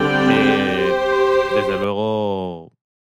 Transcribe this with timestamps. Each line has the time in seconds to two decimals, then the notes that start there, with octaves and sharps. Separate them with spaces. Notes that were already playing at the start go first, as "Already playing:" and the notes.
Already playing: D3 G3 C4 D5 G5
0.78 G4 C5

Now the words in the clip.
Eh, desde luego,